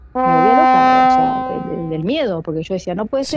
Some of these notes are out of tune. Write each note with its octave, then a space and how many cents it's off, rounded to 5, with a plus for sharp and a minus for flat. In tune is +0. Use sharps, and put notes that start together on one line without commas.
C4 -30